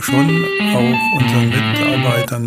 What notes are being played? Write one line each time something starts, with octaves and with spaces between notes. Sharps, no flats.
C#4
G4
G#3
A#3
A5
A#2
A2
D4
C3
C#5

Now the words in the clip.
schon auch unseren Mitarbeitern,